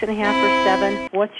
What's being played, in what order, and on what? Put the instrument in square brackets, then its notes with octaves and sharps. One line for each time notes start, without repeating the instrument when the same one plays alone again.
[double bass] C4 [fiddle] E4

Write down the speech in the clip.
and a half or seven? What's